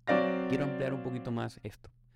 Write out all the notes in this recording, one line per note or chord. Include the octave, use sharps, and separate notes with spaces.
F#3 C4 D5 F5 A#6